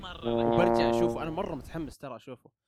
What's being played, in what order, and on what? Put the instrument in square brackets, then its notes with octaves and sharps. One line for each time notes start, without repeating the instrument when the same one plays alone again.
[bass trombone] A#2